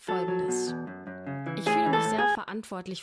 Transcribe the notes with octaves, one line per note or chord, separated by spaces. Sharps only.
F#3 A4
F#3
B2
E2
F#2
F#2
C#3
E3
A2 G#4
E3
A4
A2
G#4